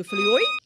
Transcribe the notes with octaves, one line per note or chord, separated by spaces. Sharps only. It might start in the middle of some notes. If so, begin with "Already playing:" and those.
D#6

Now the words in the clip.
Eu falei, oi?